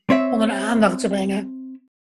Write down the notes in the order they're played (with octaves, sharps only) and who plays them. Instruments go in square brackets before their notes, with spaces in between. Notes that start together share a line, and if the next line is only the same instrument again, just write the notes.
[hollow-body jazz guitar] C4 C#5 E5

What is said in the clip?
onder de aandacht te brengen.